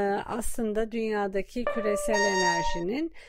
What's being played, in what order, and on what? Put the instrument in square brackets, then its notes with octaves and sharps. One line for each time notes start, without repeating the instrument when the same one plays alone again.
[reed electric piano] D5
[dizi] A#5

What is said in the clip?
aslında dünyadaki küresel enerjinin